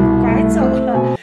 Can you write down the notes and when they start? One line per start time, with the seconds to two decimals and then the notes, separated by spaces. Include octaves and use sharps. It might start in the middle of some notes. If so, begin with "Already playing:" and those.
Already playing: C2 B2
0.27 A3
0.61 C4
0.94 B2 G#5